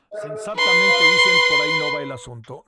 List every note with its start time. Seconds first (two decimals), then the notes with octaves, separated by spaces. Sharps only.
0.57 B4 C6